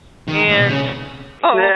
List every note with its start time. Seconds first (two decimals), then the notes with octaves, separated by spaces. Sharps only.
0.28 D#3
0.48 A2
0.58 B2
0.67 C#3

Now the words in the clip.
and they,